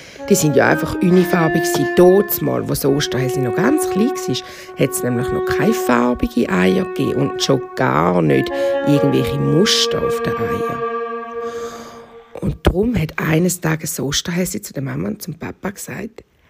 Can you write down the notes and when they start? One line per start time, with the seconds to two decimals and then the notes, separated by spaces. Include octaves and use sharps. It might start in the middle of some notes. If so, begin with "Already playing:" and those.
0.19 C#4
0.41 C#4
0.64 D#4
0.86 D#4
1.09 F4
2.88 F#4
4.68 F#4
6.47 F#4
8.27 F4
8.50 C#4
8.73 C#4
8.95 A#3
9.18 A#3